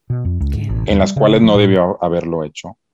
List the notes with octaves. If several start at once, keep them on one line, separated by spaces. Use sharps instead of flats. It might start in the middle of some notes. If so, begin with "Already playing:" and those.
B2
F2
C#2
G#2
A1
E2
G3
C#3
F3
A2